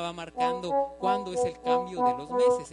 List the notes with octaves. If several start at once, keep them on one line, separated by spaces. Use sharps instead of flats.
B3
C#4
B3
B3
B3
B3
B3